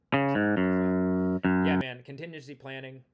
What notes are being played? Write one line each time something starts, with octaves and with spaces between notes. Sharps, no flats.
C#3
G#2
F#2
F#2